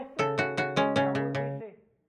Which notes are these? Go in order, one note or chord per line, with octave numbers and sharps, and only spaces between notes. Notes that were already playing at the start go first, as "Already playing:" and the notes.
C#3 A4
C#3 F#4
C#3 F#4
G#3 C#4
C#3 C#4
C#3
C#3